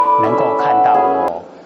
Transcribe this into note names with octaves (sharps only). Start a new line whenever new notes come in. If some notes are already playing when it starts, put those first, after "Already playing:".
Already playing: E4 A4 B4 D5
A3 C#4 E4 E5
F#5
F#3 C#4 E4 G#4